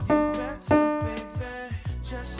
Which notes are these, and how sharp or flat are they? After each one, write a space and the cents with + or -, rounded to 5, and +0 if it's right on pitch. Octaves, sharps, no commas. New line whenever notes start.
D4 +35
D4 +40